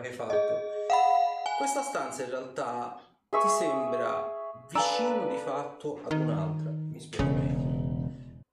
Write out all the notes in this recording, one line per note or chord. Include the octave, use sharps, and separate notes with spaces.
G#4 D#5
F5 F#5 B5
G#5
G#4 E5 C#6
D4 A4 B4 F5 G#5 A#5 E6
D#3
E1 C#3